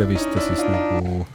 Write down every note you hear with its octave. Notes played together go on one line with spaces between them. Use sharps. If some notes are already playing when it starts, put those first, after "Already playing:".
Already playing: D4 E4
C#4 D#4
D4 E4
D4 D#4 F4
D#4 F4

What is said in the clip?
levis ta siis nagu.